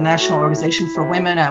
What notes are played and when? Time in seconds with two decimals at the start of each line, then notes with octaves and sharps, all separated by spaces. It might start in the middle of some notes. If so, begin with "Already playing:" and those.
Already playing: A2
0.20 F#4
0.57 E4
0.95 C3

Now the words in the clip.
national organization for women. I